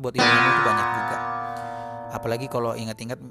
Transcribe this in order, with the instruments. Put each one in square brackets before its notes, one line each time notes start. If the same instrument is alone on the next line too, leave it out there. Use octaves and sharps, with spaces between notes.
[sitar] A#2 B3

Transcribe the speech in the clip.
buat ibu hamil tuh banyak juga. Apalagi kalau ingat-ingat